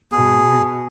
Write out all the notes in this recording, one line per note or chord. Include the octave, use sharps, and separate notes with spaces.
B2 G#4